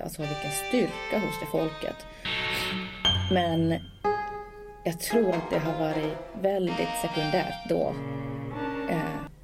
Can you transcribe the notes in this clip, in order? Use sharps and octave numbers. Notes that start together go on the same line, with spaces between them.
G4 D5
A4 C5
D#4
F#3 D#4 A4
F#2 G7
G#4
E4 G#4
B2 D#3 A#3 C6
G3 B3 C4
F4
F#3 C4 E4
E3
A#3 D#4
F5 G5
A#2 C#3
C#4 D4 A#4 A5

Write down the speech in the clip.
Alltså vilken styrka hos det folket. Men jag tror att det har varit väldigt sekundärt då. Eh,